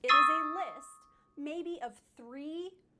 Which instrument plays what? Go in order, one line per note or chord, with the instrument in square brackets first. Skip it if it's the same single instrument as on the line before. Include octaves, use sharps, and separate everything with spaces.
[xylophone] C#6 D#6 E6 A6 C7 D#7